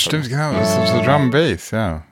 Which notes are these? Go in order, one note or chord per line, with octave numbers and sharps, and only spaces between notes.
G2 F3 A4 C#5 E5